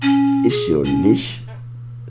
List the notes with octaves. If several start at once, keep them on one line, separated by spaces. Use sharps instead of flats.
C#4
G#4
C#4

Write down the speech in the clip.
is your niche